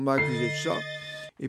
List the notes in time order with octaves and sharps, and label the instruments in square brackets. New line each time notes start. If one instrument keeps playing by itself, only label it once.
[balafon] D3 [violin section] D#5 A6 [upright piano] C7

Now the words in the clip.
m'a accusé de ça. Et